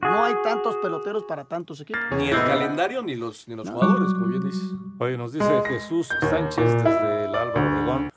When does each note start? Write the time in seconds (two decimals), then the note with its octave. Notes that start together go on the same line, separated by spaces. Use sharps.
0.03 F#4 G#4
1.94 A#3 A6
2.11 E2 G#4 C#5
2.32 A2 E3 B3 C4 D#4 E4
2.46 C3 D4
2.61 F#5
3.82 F#3 G3 F#4 C#6 D6 F#6
5.40 G#3
5.65 A#6
6.10 G6
6.22 D#2
6.58 A#2
6.85 E4
7.34 D5
7.55 D2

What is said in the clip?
No hay tantos peloteros para tantos equipos. Ni el calendario ni los, ni los No. jugadores, como bien dices. Oye, nos dice Jesús Sánchez desde el Álvaro Obregón.